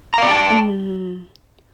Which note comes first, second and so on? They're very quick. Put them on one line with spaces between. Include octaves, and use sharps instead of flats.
A#5 F5 D5 G5 A5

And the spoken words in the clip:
嗯。